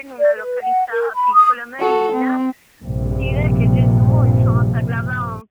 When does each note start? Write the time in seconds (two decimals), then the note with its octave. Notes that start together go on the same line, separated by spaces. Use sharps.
0.20 D5
0.37 B4
0.61 F#5
0.91 A#4
1.14 B5
1.34 D#6
1.79 F#4 A4
2.12 C4
2.82 A#1 G2 C3